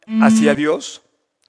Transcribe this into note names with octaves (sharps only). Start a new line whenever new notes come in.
A3